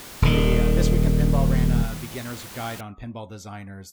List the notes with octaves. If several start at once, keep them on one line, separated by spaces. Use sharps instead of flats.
D#1 D#3